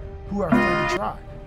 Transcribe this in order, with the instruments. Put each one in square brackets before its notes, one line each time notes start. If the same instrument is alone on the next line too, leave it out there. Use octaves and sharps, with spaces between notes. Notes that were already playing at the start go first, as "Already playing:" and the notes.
[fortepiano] C#2 [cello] F4 D#5